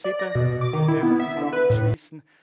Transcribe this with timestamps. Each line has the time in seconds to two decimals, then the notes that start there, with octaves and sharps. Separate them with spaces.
0.04 D5
0.19 A#6
0.35 B2
0.61 D6
0.73 D#3
0.88 E4
1.03 B3
1.20 E5
1.37 D3
1.53 B4
1.70 A2